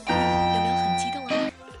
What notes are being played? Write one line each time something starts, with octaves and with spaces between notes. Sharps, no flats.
F2 B3 G5 A#5
C4 D#4 D#5